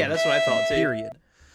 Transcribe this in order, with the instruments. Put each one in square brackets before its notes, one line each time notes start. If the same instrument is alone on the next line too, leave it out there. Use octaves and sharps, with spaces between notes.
[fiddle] E5